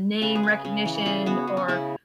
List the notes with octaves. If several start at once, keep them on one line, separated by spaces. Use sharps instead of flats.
C#3 B4
G#4
C#3 B4
C#3
E3
C#3 G#4
B3 F#4
C#3
C#4
C#3 E4